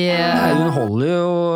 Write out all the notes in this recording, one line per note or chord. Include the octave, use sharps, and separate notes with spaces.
B3 E4 G#5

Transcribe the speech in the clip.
Nei, Hun holder jo